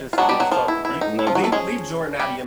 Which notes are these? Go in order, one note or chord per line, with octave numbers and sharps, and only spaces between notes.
F4
F#3 G#3 B3 D4 F#4
G3 G4
F#3 F#4
F3 F4
E4
E4
D#4
E4
F3 F4
F#3 F#4
A3 A4
F3 G#3 C#4 G#4
G3 G4